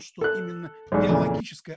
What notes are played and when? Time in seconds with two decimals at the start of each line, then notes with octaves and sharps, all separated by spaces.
0.21 A4 F#6
0.92 B1 E2 G#2
1.09 F2 A#2 C#3 E3